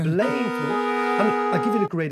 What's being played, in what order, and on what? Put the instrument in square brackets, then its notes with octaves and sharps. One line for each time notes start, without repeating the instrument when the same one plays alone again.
[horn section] B3 A#4
[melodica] G#4